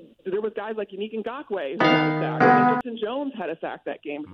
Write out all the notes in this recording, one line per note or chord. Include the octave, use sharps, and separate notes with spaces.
D#3 E3 B3 F5
A#1 G#3 B3 G4 A4